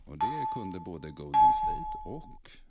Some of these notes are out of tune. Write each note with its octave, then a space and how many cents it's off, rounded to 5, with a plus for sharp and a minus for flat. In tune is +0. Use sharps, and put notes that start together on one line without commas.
A5 -15
A5 -45